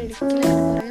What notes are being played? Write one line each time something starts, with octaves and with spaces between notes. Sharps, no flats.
C#4
E3